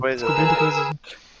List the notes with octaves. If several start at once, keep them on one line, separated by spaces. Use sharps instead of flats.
G#4 A#4 B4 E6